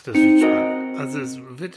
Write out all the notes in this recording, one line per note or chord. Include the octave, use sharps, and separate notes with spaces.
C4 D#4 C#7
F#4 A#4 D#5